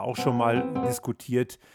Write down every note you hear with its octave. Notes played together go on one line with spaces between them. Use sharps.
B2 C4
B3
B3 C4
B2 C4
B3